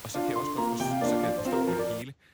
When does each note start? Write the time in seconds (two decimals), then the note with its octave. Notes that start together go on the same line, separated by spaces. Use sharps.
0.14 D4 F4
0.36 D3 C6
0.58 A#3 F4 A#5
0.80 C3 G5
0.91 F5
1.01 A#3 D4 F4 D5
1.13 F5
1.23 F3 D5
1.38 C5
1.45 C4 F4
1.52 A#4
1.67 F3 A#4
1.79 D5